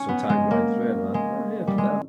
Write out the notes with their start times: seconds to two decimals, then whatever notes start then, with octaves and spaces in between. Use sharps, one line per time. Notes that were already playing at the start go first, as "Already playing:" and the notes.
Already playing: C#4
0.09 B3
0.29 G#3
0.51 A#3
1.14 G#3
1.67 G3
1.78 G#3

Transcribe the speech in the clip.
some time going through, and I'm like, oh yeah, that,